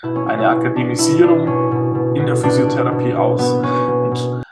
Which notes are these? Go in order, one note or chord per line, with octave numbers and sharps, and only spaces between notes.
B2 E4
C#4
B2 C#4
E4
B2
B2 D4
B2 E4
B2 D4
B2 C#4
B2
B2
B2
B2 D4
B2
B2
B2
B2 B3
B2 C#4
B2
B2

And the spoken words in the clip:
eine Akademisierung in der Physiotherapie aus? Und